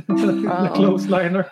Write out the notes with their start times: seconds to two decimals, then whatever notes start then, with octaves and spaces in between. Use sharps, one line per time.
0.10 G3 C4 E4
0.74 E3 G3 D4